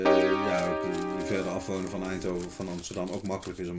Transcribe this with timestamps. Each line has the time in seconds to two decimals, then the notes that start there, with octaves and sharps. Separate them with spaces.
0.05 C#4 D#4 G4 C#5 D#5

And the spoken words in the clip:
eh, ja, ook die verder afwonen van Eindhoven of van Amsterdam ook makkelijk is om